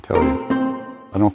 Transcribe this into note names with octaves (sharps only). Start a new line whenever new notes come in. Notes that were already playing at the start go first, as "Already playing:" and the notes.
A#4
C4 C5
C4 C5